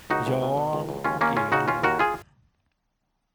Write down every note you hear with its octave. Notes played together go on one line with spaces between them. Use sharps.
C#2 D#4 F#4
C#2
B2
B2
C#2
C#2
D#2 C#4 F4
D#2 A#3 C#4
C#3 C#4 F4
C#3 D#4 F#4
D#2 C#4 F4
D#2 F#4 A#4
F4 G#4